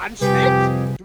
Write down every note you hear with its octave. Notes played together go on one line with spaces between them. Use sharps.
F2 C3 G3 G4 G#4 B4 G5